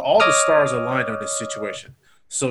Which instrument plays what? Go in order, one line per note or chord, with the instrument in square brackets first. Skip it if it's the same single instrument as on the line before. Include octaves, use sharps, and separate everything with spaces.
[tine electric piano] C#5 D#5 D6 D#6 F6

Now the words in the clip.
all the stars aligned on this situation. So